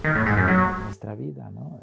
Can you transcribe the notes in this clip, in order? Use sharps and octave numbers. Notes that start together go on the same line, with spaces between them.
D#3
A2
G#2
F#2
F#3